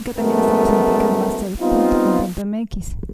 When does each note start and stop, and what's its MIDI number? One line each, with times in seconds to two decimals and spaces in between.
0.18 1.45 32
0.18 1.45 42
0.18 1.45 56
0.18 1.45 57
0.18 1.45 59
0.18 1.45 70
1.60 2.23 55
1.60 2.23 59
1.60 2.23 60
1.60 2.23 63
1.60 2.23 65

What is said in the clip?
Que también estamos en ticketmaster.com.mx.